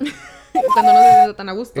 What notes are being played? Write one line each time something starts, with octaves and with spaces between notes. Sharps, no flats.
F#5
C5
C6
A#5
F#5